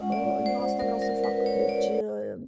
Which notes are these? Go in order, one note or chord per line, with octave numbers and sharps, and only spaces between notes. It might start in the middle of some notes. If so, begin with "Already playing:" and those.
Already playing: G#3 C#4 F4 F#5
D5
C5
A#4
A#4
B4
C#5
D5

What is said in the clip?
eu asta vreau să fac. Deci